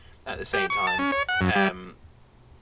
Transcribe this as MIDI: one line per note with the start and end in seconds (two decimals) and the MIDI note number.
0.53 0.66 67
0.70 0.86 85
0.87 0.98 81
0.99 1.11 61
1.12 1.23 73
1.29 1.40 78
1.41 1.50 42
1.56 1.68 55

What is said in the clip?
at the same time um